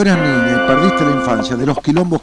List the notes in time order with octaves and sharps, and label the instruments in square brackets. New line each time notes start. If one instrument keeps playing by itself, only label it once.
[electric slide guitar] C4 F4 [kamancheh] D6 F#6